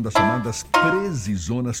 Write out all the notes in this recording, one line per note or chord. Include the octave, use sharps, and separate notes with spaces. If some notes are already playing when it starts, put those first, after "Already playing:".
D4 E4
D#4 F4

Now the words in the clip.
das chamadas 13 zonas